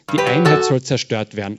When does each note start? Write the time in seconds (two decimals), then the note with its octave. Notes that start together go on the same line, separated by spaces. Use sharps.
0.08 G2
0.18 G4 B4
0.27 F#3
0.45 F#2 F#4 A4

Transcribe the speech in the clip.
die Einheit soll zerstört werden.